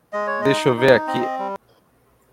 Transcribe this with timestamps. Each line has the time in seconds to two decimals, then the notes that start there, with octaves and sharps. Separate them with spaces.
0.13 G#3 D#5
0.27 C#5
0.42 D#4 D#5
0.77 D#4
1.07 C4 D#5
1.39 G3